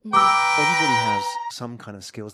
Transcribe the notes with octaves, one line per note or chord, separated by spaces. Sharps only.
B4 G5 A#5 D6 E6